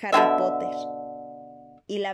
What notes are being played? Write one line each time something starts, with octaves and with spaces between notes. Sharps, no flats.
B2 D3 C4 E5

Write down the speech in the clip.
Harry Potter. Y la